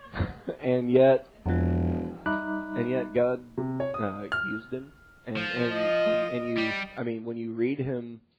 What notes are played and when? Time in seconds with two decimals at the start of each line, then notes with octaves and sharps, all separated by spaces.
1.46 E1 F2 F3
2.26 G3 D#4 E5 B5 D6 F#6
3.57 C3
3.80 C#5
3.94 D#6
4.32 F6
5.37 F3
5.73 D#5
6.58 G3